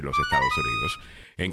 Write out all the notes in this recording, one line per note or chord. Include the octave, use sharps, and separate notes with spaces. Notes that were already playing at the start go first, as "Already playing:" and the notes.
D6
F#6
A#5
B5
D#6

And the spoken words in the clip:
los Estados Unidos en